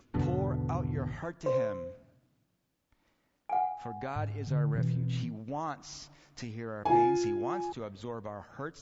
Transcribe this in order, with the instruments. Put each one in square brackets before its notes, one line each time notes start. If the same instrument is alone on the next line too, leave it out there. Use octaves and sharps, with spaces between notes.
[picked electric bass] G#1 E2 B2 D3
[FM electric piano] C5
[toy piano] F#5 G#5
[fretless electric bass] G#2
D3
B2 E3 C4
[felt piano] F4 G#5